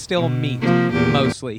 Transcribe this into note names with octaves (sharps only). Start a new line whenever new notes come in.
B2
C3 F3 A#3
E2 A#2 G4